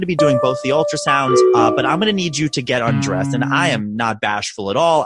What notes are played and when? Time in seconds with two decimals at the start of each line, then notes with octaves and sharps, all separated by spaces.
0.19 D5
1.08 D6
1.28 F#4 A4 B4
1.57 D#4 D#5 F5
2.88 C#3